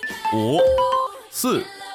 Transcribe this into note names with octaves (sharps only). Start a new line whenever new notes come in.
A6
A5
C5
B5
C6